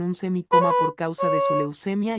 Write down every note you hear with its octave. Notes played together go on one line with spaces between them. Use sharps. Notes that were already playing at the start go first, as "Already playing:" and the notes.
B4
C#5
B4
C#5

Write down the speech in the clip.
un semicoma por causa de su leucemia